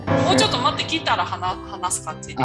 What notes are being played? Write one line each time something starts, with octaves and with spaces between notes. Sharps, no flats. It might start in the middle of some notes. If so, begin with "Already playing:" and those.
A1 B2 C#4 C5 C#5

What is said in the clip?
もうちょっと待って聞いたら話話す感じで。